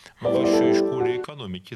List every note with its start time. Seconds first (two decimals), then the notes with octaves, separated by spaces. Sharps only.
0.25 A2 G3 B3 E4 D5
0.34 C5
0.44 D5
0.53 A4
0.63 G4
1.00 F#4